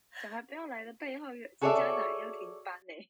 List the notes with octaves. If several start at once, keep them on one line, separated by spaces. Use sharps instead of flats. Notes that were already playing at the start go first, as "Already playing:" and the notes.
F#4 G#4 A4 C#5 D5 E5